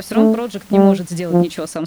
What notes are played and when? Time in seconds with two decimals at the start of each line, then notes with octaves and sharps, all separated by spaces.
0.14 A3
0.73 G3
1.32 F3